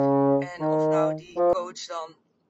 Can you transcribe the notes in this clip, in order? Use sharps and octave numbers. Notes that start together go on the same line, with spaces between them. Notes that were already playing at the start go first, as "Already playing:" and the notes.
Already playing: C#3
D#3
F3